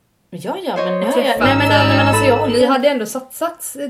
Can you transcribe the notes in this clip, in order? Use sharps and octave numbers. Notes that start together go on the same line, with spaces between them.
C5 C#5 D#5
G#1 D#4 E6
A4 B4 B5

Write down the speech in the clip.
Ja, ja, men, Och ja, ja. träffat, Nej, men, nej, men alltså jag Ni orkar hade ändå satsat,